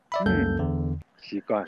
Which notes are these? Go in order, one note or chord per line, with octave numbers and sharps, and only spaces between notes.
D5 E5 B5
C#2 F#2 A#3 A4 G6
E2 D3